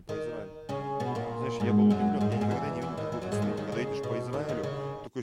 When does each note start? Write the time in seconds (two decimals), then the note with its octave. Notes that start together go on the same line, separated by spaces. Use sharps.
0.09 D#3 D#4
0.69 C#3 C#4
1.00 B2 B3
1.15 A#2 A#3
1.60 G#2 G#3
1.90 F#2 F#3
2.21 G#2 G#3
2.32 A#2 A#3
2.41 G#2 G#3
2.51 E2 E3
2.82 E2 E3
2.97 D#2 D#3
3.12 E2 E3
3.22 F#2 F#3
3.32 G#2 G#3
3.42 D#2 D#3
3.57 D#2 D#3
3.72 C#3
4.03 B2
4.33 D#2 D#3
4.49 D#2 D#3
4.63 C#3